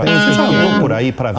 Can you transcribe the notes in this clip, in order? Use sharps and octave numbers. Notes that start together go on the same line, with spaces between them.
G#3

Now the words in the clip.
Tem você pequena, já andou por aí para ver?